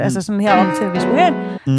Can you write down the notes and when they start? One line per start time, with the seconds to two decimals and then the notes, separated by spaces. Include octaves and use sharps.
0.47 C4 D4 D#4
0.95 F#3 G#3 A3 B3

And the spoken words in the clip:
altså sådan herop mm. til, at vi skulle hen, mm.